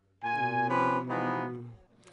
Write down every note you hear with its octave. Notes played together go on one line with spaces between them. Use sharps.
A#2 G#5
F3 C#4 G4 B4
E3 F3 G#3 B3 D#4